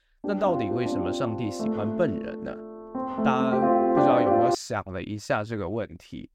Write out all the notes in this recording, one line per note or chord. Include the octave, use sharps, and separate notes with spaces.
D4 G4
C4 F4
G4
F4
D4
C4
A3
C4
A3
C4
G4
C4 F4
D4 G4
G4
C4 F4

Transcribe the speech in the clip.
那到底为什么上帝喜欢笨人呢？大家不知道有没有想了一下这个问题？